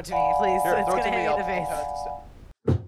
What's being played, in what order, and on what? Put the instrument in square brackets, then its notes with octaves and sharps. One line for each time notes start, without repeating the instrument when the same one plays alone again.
[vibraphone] D5 F5 F#5 G#5 B5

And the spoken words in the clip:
it to me, please. Here, it's throw gonna to hit me. me in I'll, the I'll face. pass it to Sally.